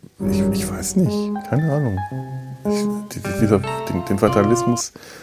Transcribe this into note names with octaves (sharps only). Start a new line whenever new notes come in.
G#1 F#2 F#3 G3
G#3
G5
A6
G#5
C3
G#3
G3
C3
A3 A4 A#5
F4
C3 F4 D5